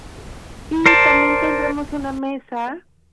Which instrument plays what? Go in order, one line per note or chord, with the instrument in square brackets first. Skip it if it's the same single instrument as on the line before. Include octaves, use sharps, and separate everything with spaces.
[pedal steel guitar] A#4 C5 D5 A5